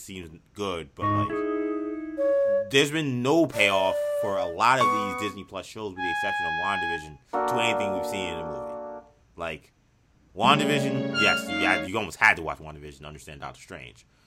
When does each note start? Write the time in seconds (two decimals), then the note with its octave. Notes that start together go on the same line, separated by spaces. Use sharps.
1.02 G#2 D#4 D#5 C#6
1.30 D#4 E4 G#4
2.18 C#5
3.54 D5
4.81 B3 C#6
5.98 G#5
7.33 A#3 D4 F#4 A4
10.44 C#3 G3 A3 C#5
11.14 F6
11.48 D#4 C#5 F5